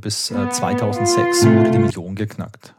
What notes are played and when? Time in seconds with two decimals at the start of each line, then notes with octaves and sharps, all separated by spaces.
0.30 B3
0.95 F4
1.42 A2 C3 A3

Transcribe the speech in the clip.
Bis äh, 2006 wurde die Million geknackt.